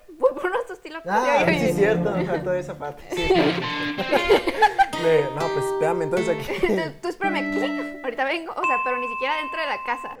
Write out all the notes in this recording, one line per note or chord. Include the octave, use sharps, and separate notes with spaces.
D2 D3 F3
A4
D3 F3
D4 C6
C4
F4
D#4
G4
A3
G3 D4 D#4 E5
A#6
C6 E7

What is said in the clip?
voy por unos tostilocos. Ah, sí es cierto, me faltó esa parte, sí, está chiste. De, no, pues espérame, entonces aquí. Entonces, tú espérame aquí, ahorita vengo, o sea, pero ni siquiera dentro de la casa.